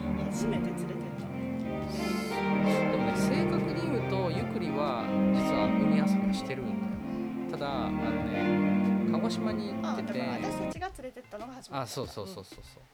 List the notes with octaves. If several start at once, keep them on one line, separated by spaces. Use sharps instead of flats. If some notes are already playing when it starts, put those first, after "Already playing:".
Already playing: D#2 D3 G3
D2 D3 F3 A#3
F2 C3 G3 A#3
A3 C4
D2 D3 G3 D#4 G4
F4 A4
D#2 D#3 G3 G4 A#4
A4 C5
D2 C3 D#3 G3 G4 A#4
F4 A4
F2 C3 G3 G4 A#4
D#4 G4
A2 F3 F4 A4
D#4 G4
G2 D#3 G3 C4 D#4
C4 D#4
A2
G3
A2 G3 A3 C4
A#3
F2 D3 F3 A3 C4
D#2 D#3 G3
A#3 D4
G2 D#3 G3 D4 F4
A#3
A2 F3 A3
A#3
A2 G3 A3 C4
A#3 D4
F2 D3 G3 C4 D#4